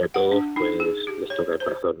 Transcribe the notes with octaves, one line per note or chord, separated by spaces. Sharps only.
F#5
D4
D#4
G#4
G4
C#5
C5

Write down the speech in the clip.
a todos pues les toca el corazón,